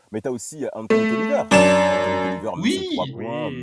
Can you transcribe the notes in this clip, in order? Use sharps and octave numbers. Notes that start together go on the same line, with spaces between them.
A3
F#2 D4 D5 E7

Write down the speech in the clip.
Mais tu as aussi Anthony Tolliver. Anthony Tolliver, oui, monsieur 3 points, oui.